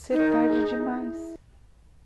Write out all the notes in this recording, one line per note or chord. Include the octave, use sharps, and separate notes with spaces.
D#4
A#4
G#4
E4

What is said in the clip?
ser tarde demais.